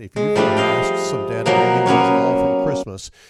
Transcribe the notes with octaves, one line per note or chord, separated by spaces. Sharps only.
G#3
F3 G3 A3 D4
D#5 F5 G5
B2 F3 F#3 A#3
A#3 B3 C#4 C#5